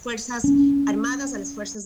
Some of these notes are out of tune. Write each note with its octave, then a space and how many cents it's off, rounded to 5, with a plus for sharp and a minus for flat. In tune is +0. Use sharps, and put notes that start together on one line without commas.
C#4 +25